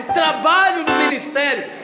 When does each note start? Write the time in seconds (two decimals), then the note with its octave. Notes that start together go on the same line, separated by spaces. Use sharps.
0.09 G5
0.87 C4 F#4 A4 E7